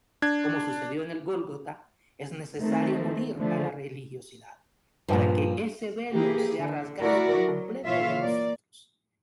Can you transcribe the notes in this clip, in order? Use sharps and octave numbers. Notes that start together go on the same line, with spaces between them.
D4 G#6
D#3 A3 C4
D3 F3 A3
G2 A#2 F3
E3 A#3 G4 G#4
D3
A3 E4 F#4 A#4 D5
F#3
A#2 E3 F4 C#5 E5 F5
A#3 D5